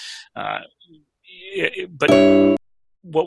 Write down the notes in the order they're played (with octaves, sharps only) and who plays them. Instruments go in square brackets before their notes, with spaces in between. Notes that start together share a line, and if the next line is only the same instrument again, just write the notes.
[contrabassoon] G2 [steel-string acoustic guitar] E4 C#5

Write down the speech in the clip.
Uh, it, but what